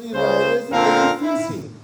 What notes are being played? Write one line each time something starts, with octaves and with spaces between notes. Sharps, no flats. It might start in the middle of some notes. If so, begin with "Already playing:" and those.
C#2 C#3 C5
A#2 D3 C4 A4 A#4 F5
E4